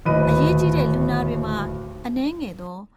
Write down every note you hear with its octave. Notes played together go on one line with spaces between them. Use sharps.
D1 D#2 B4 D#5 B5 D#7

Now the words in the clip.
အရေးကြီးတဲ့လူနာတွေမှာအနှဲငယ်သော